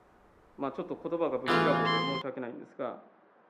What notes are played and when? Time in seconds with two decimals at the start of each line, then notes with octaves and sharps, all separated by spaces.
1.48 A1 E3 B3 F4 G#4
1.85 C6